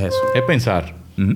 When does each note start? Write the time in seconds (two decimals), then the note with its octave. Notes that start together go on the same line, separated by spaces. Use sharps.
0.10 C5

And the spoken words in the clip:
eso. Es pensar.